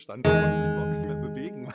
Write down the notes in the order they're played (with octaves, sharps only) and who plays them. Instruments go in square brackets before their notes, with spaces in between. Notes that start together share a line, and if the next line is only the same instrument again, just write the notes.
[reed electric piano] E2 D#3 [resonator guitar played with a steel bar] G#3